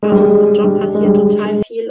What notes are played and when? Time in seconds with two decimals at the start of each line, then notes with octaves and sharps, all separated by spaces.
0.03 G#3
0.12 G3
0.21 G#3
0.64 G3
0.95 G#3
1.05 G3
1.45 G#3